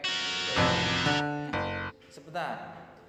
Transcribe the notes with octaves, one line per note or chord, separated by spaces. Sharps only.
F#4 A#4
A1 F2 C3
D3
F#1